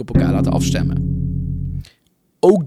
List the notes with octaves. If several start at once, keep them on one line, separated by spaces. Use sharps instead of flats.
F1 C#3 F3 C4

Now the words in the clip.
op elkaar laten afstemmen. Ook